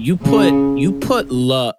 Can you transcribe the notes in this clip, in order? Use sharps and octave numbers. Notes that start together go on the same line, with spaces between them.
C#3